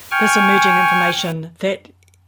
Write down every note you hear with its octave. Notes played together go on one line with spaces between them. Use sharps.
G5 G#5 C#6 F6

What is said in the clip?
this emerging information that